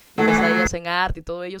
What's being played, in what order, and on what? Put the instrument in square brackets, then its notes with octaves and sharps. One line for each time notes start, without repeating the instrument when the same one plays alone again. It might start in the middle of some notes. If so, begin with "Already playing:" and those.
[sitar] F#3 [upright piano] A3
[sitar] E3
F#3